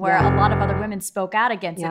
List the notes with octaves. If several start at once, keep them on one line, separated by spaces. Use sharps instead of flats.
F1